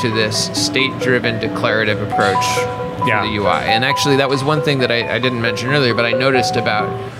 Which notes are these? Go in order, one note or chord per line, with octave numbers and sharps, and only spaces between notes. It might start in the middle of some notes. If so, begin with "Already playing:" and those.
Already playing: B5
G4
E5
D4
F#4
B4
E5
D4
B4
B4
F#5
B5
B4
B4
B5
F#4
C5
G5
B5
F#4
C6
B4
E5
A5
C6
B4
C6
G4
C5
F#5
C6
G4